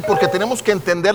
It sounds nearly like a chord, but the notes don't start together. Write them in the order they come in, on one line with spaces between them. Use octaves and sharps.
D#5 A4 G5 B4 C#5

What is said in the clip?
porque tenemos que entender